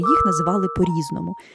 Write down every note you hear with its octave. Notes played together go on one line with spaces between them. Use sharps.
A#4 D6 E6
A#5